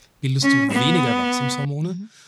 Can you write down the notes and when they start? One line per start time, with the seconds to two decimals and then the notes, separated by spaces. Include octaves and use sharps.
0.43 C#4
0.71 B3